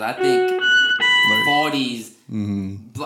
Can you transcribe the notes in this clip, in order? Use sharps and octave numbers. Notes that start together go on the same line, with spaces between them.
F#4
F#6
B5